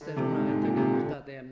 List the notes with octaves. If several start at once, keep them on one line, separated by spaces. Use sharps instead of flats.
D3
C3
G#2
G#2
A#2
C3
D3